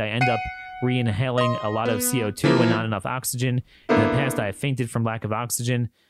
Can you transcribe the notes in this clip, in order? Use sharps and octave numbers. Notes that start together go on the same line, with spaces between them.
F#5 C7 C#7 D#7
D#5 C6
B3
E3 F3 A#3 E4 A#4
D3 A#3 B3 E4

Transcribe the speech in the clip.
I end up re inhaling a lot of CO2 and not enough oxygen. In the past, I have fainted from lack of oxygen.